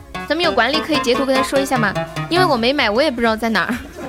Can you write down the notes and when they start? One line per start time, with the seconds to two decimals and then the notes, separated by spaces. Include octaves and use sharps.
0.14 F#3
0.44 G3
0.74 A3 B3
0.94 A#3 C4
1.14 A3 B3
1.35 G#3 A#3
1.56 G3
1.76 D#3
1.95 E3
2.16 D#3
2.36 C#3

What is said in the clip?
咱们有管理可以截图跟他说一下吗？因为我没买，我也不知道在哪儿。